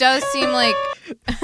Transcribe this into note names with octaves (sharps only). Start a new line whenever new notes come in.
C#5
D5
C#5